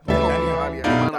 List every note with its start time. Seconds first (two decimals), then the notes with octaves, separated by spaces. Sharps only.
0.08 D2 E3 G3 A4 E5 A6
0.84 B1 G2 D#4 E4 D5 F5